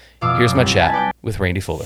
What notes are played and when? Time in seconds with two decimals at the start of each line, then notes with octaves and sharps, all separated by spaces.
0.21 F2 B2 F5 D6 E6
0.41 F#2
0.55 C2 G4
0.77 G#5 A5 B5
0.92 B4 D5 G5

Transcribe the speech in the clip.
here's my chat with Randy Fuller.